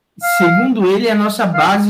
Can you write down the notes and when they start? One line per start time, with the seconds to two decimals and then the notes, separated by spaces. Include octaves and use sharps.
0.23 F5
1.54 F5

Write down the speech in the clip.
segundo ele, é a nossa base